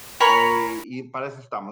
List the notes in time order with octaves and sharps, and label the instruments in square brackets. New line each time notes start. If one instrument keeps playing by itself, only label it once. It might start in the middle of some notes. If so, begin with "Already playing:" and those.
[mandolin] A#4 C#5 G#5 B5